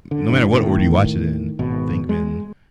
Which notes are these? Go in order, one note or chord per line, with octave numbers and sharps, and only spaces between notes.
D3
G1 G#2 D3 E3
A2 D#3
G#1 B2
G#3